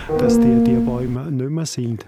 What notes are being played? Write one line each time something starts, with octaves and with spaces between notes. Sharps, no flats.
D#3
B3
A#3